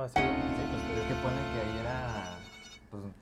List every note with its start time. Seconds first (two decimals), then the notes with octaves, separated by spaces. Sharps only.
0.16 D#1 C#2 A3 C4 C#4 D#4 F4 F#5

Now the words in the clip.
hacían. ¿no? sí pues es que pone que ahí era pues